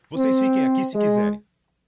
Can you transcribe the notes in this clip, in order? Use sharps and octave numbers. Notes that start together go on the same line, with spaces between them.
C4
G#3